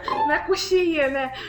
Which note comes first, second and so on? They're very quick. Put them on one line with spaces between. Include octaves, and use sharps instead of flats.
C6 G#5 A5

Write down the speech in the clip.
na coxinha, né?